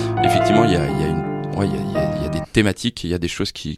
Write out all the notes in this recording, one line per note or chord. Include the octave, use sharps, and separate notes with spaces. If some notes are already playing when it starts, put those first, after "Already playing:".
Already playing: A1 A2 F4
F3 F#5
F5
E5
F4 F5
D3 F4 F5
G3
D3
G2
D#2 D#4 D#5